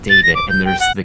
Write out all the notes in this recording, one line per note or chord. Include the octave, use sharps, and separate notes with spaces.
A6
A#6
D6
G6
G5
F#5